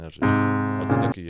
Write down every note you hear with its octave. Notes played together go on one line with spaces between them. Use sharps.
G#2 C3
A#2 C#3